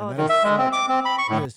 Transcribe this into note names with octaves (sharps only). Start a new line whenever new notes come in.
D#3
E5
G#3
C4
D6
C4
B5
C#6
A2